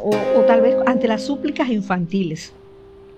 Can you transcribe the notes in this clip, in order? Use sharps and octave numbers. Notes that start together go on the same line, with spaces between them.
G#3 C4 D#4